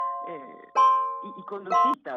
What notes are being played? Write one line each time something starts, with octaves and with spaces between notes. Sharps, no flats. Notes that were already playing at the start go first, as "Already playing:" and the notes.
Already playing: C#5 F5 C6
A#4 C#5 G#5 C6
A#4 F5 C6